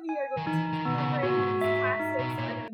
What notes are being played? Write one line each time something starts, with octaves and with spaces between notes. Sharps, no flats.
G#5
D#3
E3 D#4
D#3
B2 B3
C#3
A#2 F#4
G#2
G#2 E5
D#4
B2
A#2 C#5